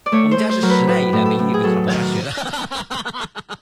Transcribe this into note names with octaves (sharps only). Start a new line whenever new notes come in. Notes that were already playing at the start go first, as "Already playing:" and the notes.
D5
A3 C#5
C5
A3
C5
F#3 A#4
B4
A2 B4
A2
A4
A2
G#4
F#3 A4
D#3